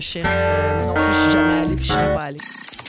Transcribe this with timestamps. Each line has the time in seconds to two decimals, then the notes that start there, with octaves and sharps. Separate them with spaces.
0.24 F2 D3 G3 D4 A4
0.96 D#3 D#4 C#5
1.67 C2
1.89 D2 G#2 G3 F#4